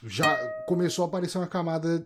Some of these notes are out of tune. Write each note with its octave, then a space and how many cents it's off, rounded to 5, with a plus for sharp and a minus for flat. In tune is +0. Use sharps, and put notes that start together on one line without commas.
D#5 +20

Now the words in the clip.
já começou a aparecer uma camada